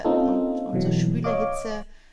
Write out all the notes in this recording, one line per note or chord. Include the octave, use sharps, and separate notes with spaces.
A#3 C4 C#4 D#4 F4 A4
B2 E3 F#3
C#5 D#5 F5 D6